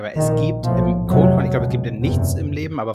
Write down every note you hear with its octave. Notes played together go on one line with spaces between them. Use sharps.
A#1 A#2 D#3
B1 A2 F3
F1 F2 C3 F#3
C#2 B2
F#1 E2 C3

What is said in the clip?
Aber es gibt im Cold Calling, ich glaube, es gibt in nichts im Leben, aber